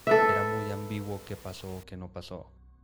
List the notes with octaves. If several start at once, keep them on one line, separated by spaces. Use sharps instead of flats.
A4 B4 E5